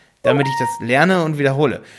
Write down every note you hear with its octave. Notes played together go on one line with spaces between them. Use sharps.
C#5
A4
F5
A#5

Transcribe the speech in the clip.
damit ich das lerne und wiederhole.